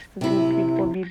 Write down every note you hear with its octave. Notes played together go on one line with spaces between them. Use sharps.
C3 E4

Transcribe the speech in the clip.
istediğiniz bir hobi,